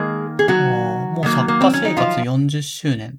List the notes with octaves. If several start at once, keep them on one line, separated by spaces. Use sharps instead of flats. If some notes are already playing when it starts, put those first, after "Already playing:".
Already playing: D#3 G#3 A#3 G#4
G#4
F#3 F#4
D#3 F#3 A#3
A#3
C4
C#4
D#4
F3 F4